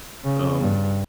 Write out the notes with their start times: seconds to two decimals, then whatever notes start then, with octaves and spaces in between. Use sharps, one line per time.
0.24 C#3
0.60 G2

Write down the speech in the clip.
Ähm,